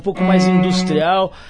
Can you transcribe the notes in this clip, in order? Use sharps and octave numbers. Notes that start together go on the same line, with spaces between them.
F#3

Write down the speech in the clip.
pouco mais industrial,